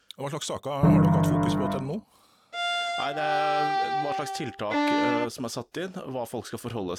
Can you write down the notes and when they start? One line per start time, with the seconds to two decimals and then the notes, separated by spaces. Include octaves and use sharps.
0.83 G1 G2 E3
2.54 F5
3.15 G4
4.70 D4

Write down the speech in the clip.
Hva slags saker har dere hatt fokus på til nå? Nei, det er hva slags tiltak uh, som er satt inn, hva folk skal forholde